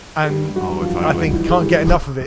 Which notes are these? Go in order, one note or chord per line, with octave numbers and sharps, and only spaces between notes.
G#4
G2 G3 G4
G3
F#3 F#4
G2
F3 F4
D#3
G2 D#3 D#4
G3
E3 E4
G2 G#4
G3 G4
D#3